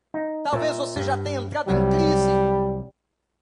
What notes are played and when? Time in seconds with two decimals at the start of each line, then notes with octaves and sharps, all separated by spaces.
0.14 D#4
0.53 A#2 E5
0.96 G2
1.68 C2 F#3 G3